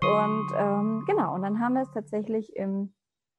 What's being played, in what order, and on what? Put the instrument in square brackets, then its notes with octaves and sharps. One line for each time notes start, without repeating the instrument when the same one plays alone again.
[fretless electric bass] D3 F#3 [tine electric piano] C6 D#6 [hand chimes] C#6